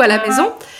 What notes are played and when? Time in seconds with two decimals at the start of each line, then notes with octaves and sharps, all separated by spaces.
0.10 A3
0.28 C4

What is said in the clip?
à la maison,